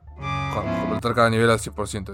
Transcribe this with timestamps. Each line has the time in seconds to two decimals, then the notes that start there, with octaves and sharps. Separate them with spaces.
0.19 F#2 C#3 G#4 D6
0.62 G#2 F3 B3 C#4 E4 F4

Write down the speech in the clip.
Co- completar cada nivel al 100%.